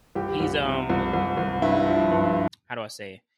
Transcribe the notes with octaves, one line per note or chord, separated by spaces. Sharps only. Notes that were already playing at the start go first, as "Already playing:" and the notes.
C2 G4
C2
C3
C2
C2
C2
G2 E4
F3
G2